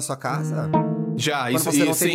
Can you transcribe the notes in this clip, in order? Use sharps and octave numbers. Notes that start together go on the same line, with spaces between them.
D#3
E3 A3 A#3 D#4